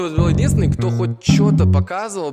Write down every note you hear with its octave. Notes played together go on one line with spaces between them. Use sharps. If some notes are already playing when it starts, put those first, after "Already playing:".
F#1 D2
A#2
D#3 G3 C4 C#4
F#2 F#3